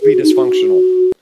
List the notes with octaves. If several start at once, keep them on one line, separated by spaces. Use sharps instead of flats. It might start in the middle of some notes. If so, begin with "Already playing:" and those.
G#4
F#4
D#4
F#4